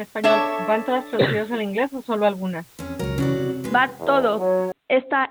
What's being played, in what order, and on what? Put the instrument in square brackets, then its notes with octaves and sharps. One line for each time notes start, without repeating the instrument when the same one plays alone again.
[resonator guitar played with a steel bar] D4 A4 C#5 E5
[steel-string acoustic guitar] F2 C#4
[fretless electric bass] C#2 F#3 [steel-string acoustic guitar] A#4 C#5
[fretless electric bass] C#3 E3 C#4 [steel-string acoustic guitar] F#3 F#4 D5
[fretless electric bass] C3
[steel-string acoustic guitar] G#3 B4
[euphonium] E2
[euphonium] F#3 [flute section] C#5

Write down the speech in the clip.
español, ¿van todas traducidas al inglés o solo algunas? Va todo. Esta